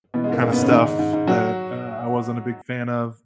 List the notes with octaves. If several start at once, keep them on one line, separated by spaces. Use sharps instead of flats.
B2 E3 B3
G#3
G#2 A#3
G#2 A#3
B2 B3
G#2 C#3 C#4
G#2 D#3 D#4
G#2
G#2
G#2
F#3 F#4